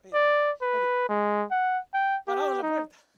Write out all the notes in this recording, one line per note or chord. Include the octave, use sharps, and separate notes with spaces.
D5
B4
G#3
F#5
G5
G4
D#4